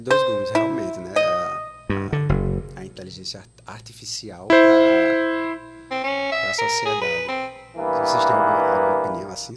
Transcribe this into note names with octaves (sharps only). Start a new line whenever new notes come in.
C5
E4
D#5
G2
D3
F#1
E4 C5
C4
C#4
E5
A#4
G#4
B4
C4
G2 E3 A#3 B3 B4